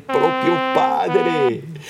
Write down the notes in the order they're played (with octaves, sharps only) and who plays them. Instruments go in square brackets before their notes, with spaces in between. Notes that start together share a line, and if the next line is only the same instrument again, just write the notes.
[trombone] C4
B3